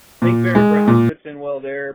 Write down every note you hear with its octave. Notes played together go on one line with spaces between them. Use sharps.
A#2
G#3
A#2